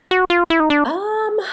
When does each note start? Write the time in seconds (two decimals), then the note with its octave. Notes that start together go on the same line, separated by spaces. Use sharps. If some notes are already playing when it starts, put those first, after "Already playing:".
0.11 F#4
0.30 F4
0.50 E4
0.60 D#4
0.70 D4